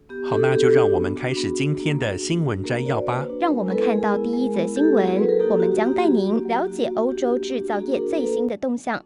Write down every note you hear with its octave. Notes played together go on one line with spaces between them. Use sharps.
B3 G4
D4 F#4 G4 A4
B3 G4 A4
D4 F#4
B3
D4 F#4
B3 F#4 G#4
D4 F#4
A#3
D4 F#4
A#3
D4 F#4
A#3 G#4 A#4
A#4 C5
D4 F#4 C5 D5
C5 D5
A#3 B4 C#5
D4 F#4
G#3 A#4 C5
B3 E4 A4 B4
G#3 G#4 A#4
B3 E4
G#3
B3 E4
G#3 G4 A4
B3 E4 F#4 G#4
G#4 A#4
F#3 A4 B4
G#4 A#4
A#3 D#4 F#4 G4 A4
G4
F#3 F#4
G4
A#3 D#4 F#4 G4
G4
F#3 F#4 G#4
A#3 D#4 F#4 G4
F#3
A#3 D#4 F#4
A#3 F#4
D4 F#4 G4
A#3
D4 F#4
A#3 F#4 G#4
D4 F#4 G#4 A#4
A#3 A4 B4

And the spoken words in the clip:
好，那就让我们开始今天的新闻摘要吧。让我们看到第一则新闻。我们将带您了解欧洲制造业最新的动向。